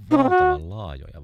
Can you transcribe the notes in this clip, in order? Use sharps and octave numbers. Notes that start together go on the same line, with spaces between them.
D#4
C#4
C4
F#4